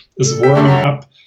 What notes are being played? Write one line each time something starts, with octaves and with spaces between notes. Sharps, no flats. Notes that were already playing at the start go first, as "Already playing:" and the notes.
A4
G5 E6 B6
F#2 D3 A3 G4
F#3 A#5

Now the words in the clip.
is warming up